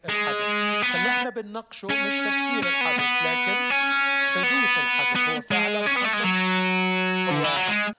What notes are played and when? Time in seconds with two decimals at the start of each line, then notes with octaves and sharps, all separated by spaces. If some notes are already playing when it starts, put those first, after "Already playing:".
0.09 G#3
0.82 B3
1.91 C#4
2.63 C#4
2.81 B3
2.99 B3
3.70 C#4
4.43 B3
5.16 B3
5.51 G#3
5.87 C#4
5.97 B3
6.05 A3
6.14 G#3
6.24 F#3
7.31 D3
7.44 E3
7.56 F#3
7.67 G#3